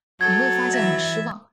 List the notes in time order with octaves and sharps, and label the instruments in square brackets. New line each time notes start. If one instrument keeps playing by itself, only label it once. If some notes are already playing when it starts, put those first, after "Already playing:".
[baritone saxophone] F#3 [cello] A4 [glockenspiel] G#6
[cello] E3 E5 [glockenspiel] A6 A#6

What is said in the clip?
你会发现很失望。